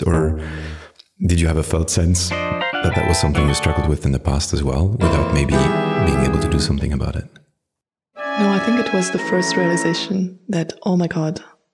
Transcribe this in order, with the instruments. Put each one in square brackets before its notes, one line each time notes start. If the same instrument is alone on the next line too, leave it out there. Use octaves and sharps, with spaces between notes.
[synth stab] D#2
[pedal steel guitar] F3 D4 C5 D5 D#5
C5 F5 A#5
D4 F4 F5 F#5
A#4 B4 E5 G5 A5
E3 F#3 B3 D4 C#6
G#4 A4 D5 F#5 C#6
[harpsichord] F2 E3 [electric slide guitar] A#3 C5
[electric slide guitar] D#3 G3 B3 [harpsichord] E3 G5 [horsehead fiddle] G4 E5 [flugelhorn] G#4
[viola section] C#4 E5 G#5 [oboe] D5
[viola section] E3 A3 C#4 [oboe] A#5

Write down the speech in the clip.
or did you have a felt sense that that was something you struggled with in the past as well without maybe being able to do something about it? No, I think it was the first realization that, oh my God,